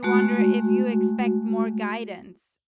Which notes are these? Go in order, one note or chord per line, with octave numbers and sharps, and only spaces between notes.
G#3 A3 F#4